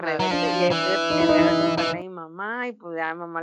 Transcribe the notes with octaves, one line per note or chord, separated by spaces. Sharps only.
F#3
F3 D4
E3
D#4
E4
D#4
E4
D#4
E3